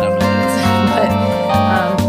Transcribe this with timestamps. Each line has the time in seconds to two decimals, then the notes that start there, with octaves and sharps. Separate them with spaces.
0.21 C5 D5 F5 A#5
0.63 F#4 E6
1.10 A3 D5
1.49 C#5 D#5 G5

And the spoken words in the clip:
I don't know what it is. but um,